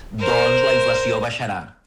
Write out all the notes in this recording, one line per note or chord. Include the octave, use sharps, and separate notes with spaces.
A#4 C5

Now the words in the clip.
doncs la inflació baixarà.